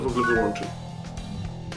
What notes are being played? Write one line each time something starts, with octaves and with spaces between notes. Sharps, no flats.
C#6
F#6
G#6
F5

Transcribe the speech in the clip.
w ogóle wyłączył.